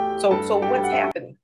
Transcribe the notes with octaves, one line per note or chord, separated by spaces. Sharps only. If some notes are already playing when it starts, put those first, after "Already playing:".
Already playing: E2 A3 G4 G5
G2 A4 A5
G4 G5
G2
F#5
E5